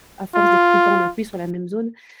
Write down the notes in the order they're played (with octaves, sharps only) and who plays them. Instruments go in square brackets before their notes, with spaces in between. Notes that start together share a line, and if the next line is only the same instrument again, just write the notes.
[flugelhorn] F4